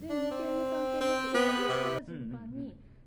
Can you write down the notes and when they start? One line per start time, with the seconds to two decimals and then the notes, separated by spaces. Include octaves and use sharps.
0.09 D4
0.31 C4
1.01 C4
1.34 B3
1.68 C3